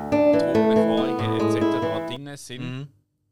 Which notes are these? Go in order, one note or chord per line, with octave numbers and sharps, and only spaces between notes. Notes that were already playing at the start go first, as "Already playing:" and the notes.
Already playing: D2
D4
E3
A3
E3
B3
A2
G#3
E4
E3